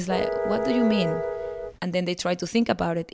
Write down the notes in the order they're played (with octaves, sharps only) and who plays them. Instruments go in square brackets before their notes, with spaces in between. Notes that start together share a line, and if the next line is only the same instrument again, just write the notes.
[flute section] G#4 A#4 B4 E5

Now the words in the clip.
It's like, what do you mean? And then they try to think about it.